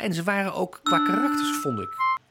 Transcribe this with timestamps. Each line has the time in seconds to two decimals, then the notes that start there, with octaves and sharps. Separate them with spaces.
0.86 D4 E6
2.00 C6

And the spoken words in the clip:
en ze waren ook qua karakters, vond ik,